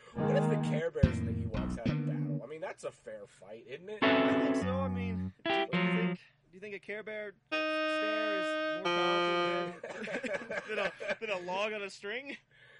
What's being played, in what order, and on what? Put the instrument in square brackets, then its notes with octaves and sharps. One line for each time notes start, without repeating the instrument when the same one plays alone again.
[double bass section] D#3 G#3 A#3
[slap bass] F2 A2 D#3 A#3
E1 B1
D3 D#3 A#3 B3
[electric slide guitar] C4 C#4 F#4 A4 B4 E5
F#2
E4 G4
F3 F#3
[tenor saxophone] D#4
F3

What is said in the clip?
What if the Care Bears and the Ewoks had a battle? I mean, that's a fair fight, isn't it? I think so. I mean, do, do you think do you think a Care Bear stare is more powerful than than, a, than a log on a string?